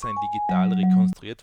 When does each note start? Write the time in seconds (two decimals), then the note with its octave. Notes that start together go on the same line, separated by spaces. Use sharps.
0.02 C#6
0.17 G#5
0.49 F#3
0.83 F#3